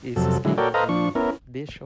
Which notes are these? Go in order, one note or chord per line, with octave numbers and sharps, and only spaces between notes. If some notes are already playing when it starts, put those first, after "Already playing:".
F2 C3 F#3 A4
D3 F#3 G#3 E4
F#4 A4 A#4 C#5 D5 G5
A4 B4 C5 D#5 F5 A#5
F3 D4 C#6
B3 C#4 E4 A#4